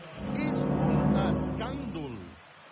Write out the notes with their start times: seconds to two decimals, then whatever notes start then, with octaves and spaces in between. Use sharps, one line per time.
0.15 G#1 C#2 G#2 D3 F#3